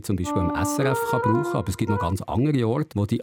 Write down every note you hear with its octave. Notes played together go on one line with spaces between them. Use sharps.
D4
D4
G#4
A#4
A#4
B4
F4
F4
A#4
B4